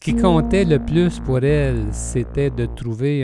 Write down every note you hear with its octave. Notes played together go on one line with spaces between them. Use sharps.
A1 A#3
A#1